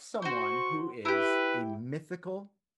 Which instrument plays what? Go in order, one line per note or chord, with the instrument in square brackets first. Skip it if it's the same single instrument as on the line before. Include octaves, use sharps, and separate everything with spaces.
[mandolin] F#4 C5 [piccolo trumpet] C#6
[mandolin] E4 G4 [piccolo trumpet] B4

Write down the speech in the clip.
someone who is a mythical